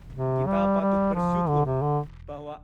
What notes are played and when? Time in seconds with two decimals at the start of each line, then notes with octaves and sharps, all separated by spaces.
0.12 C3
0.46 G3
0.81 G3
1.14 F3
1.48 D3
1.66 C3
1.82 D3